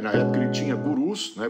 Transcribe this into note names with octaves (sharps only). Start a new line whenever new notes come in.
B2 G#3 C#4 F#6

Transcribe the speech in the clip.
na época ele tinha gurus, né?